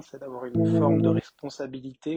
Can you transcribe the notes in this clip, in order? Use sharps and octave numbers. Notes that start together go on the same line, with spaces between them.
A2 E3